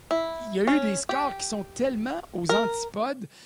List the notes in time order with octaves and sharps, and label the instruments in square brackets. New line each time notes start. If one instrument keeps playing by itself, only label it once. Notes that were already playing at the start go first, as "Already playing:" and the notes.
[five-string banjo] E4
C#4
G4
A#4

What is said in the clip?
Il y a eu des scores qui sont tellement aux antipodes